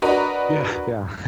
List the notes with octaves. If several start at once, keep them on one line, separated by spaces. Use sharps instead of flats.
D4 F#4 A#4 B4 D#5 A#5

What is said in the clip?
ja, Ja,